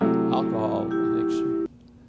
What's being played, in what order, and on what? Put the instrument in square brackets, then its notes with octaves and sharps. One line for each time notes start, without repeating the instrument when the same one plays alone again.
[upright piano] C3 F#3 A3 [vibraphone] E4
[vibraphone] E4 G4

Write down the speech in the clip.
alcohol addiction.